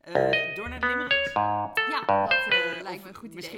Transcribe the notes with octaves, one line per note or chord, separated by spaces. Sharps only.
C2
D#5
B3
C#5
G#2
A4
G2
C5
B4